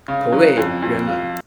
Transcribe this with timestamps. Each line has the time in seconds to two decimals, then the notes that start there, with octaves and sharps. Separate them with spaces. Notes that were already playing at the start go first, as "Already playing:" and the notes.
0.08 C#3
0.32 F#3
0.57 F2
0.82 F2
1.07 F4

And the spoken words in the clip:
何谓人文。